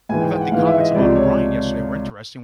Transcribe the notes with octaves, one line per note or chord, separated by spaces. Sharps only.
G#2 E3 G#5
G5
G5
F#5
G#2 E3 F5
E5
D#5
C#2 C3 F3 D5
C#5